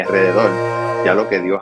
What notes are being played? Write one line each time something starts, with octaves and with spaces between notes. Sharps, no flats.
A#2 A#4 C5 D#5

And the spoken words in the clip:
alrededor, ya lo que Dios